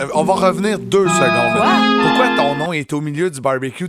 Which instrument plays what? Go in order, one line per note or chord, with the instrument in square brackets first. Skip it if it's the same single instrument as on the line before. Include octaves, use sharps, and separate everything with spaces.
[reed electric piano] F#3 A#3 G4
[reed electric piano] E3 F#3 F4 [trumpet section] E4 G#5 D#6
[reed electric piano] A3 C4 [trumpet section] G#4
[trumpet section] A#3 F4 A5